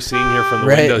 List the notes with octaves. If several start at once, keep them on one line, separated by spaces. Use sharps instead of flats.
G4